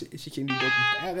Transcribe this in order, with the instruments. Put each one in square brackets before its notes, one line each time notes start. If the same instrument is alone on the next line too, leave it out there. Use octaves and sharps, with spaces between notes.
[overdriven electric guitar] G4
G#4